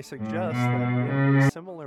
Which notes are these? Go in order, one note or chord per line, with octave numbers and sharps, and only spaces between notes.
A2
B2
B2
C#3